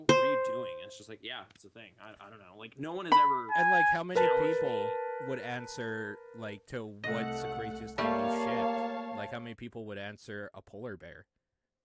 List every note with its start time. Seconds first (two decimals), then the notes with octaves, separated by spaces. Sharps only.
0.09 C5
3.12 B5
3.51 G#5
4.15 A#4 B4 A5
7.04 C2 A3 D#5 F#5
7.98 G3 A3 A#3 G4 C#5 F5 A5